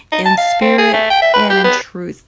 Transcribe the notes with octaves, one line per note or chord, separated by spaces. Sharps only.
D#4
A5
F5
C4
G#4
A3
G5
E5
B4
G4
B3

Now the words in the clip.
in spirit and in truth,